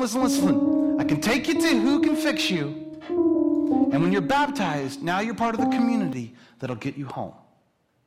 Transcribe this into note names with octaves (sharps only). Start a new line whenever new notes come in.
C#4
D4
C#4
D#4
E4
E4
D#4
F4
E4
D#4
D4
C4
C#4
C4